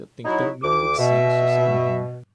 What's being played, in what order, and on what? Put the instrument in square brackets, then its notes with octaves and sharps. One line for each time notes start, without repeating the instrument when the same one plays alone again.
[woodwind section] F#3 D#4 E4
D2 D6
[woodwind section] B2 [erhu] E5